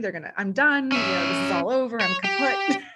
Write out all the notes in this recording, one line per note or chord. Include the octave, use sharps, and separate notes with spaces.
C#4 E5
C#5
G4